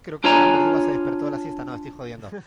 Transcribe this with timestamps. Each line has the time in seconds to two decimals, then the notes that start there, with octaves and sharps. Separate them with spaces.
0.24 D4 F4 C#5 G#5 A#5